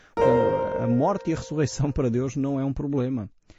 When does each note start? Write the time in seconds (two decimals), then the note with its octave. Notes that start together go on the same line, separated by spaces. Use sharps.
0.17 A#4 C5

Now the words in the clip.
Portanto, a morte e a ressurreição para Deus não é um problema.